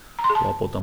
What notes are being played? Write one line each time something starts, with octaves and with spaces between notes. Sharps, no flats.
A#5
C6
G#4
A5